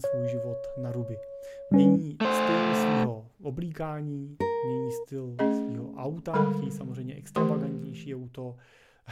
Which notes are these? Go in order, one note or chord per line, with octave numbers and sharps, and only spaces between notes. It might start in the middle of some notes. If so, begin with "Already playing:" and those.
C#5
G3 C#4 B4
A3 C5
A#4
A3 C#4 G#4 D#5
D3 G3 G#3 A4 A#4 B5
E3 A3 G4 A#4 C5 C6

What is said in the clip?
svůj život na ruby. Mění styl svého oblíkání, mění styl svého auta, chtějí samozřejmě extravagantnější auto,